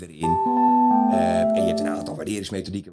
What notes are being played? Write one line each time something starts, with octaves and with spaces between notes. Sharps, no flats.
G4 A5
B3
A5
B3
A3 G5
G4 E5
A3 E5
G4 D5
D4